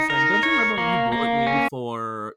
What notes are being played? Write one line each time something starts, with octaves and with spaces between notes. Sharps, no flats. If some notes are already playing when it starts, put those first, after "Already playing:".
Already playing: D#4
A#4
C#5
A#3
A#3
C#4